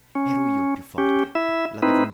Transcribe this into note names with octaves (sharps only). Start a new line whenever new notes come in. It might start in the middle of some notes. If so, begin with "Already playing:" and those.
C#4
C#4 G4
E4 E5
C4 D#4 E4 B4